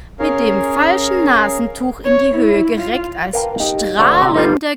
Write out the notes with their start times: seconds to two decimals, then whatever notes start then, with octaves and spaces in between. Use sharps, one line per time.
0.19 C#4 G#4 A#4 C#5 F5
2.05 C#5
2.35 E4
2.78 F4
3.33 A#4 B4 F5 G5 A5
3.60 D#4 G4
3.99 D2 D3
4.21 C3
4.36 G1 G3 F4